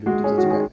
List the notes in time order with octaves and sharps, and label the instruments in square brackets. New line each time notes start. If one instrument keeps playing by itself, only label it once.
[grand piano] G#3 [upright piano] F#4
[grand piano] C#4 [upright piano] G#4
[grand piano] D#3 [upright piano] F#4
[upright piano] G#4